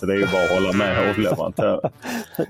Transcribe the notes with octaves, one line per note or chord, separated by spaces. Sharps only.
A#4
B2